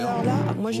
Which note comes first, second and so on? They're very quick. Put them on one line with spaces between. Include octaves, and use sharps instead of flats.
G3 F#3 D#3 D4 A#2